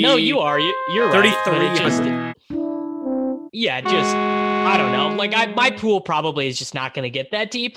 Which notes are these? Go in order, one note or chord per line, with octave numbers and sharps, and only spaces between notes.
C5
D#5 G#5
B2 E3 B3
D4 E4
C4
G#3 F#4